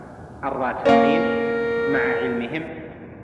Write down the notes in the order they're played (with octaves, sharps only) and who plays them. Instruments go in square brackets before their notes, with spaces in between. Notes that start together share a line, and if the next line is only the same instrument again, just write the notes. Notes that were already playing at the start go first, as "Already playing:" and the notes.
[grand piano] A#3 C#4 [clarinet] A#4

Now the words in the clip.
الراسخين مع علمهم